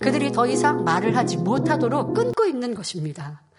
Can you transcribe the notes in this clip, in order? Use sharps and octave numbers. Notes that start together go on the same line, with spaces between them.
B2 G#3 B3 G#4
G#4
B2 B3 F4
C3 F3 G#3 B3
F4
C3 F3 G#3 B3 F4
E4
E4
B2 G#3 B3 F4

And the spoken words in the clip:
그들이 더 이상 말을 하지 못하도록 끊고 있는 것입니다.